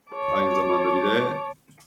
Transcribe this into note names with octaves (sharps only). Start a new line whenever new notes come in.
C#5 A5 D6